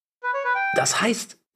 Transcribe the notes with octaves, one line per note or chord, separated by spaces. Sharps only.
B4
C#5
B4
G5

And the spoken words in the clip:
Das heißt,